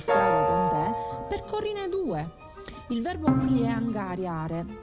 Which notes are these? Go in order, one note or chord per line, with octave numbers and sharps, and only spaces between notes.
A#4 C#5 F5 A5 D#6
B1 C#3 C4